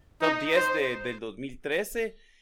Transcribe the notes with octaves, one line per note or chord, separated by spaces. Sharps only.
D#4
C5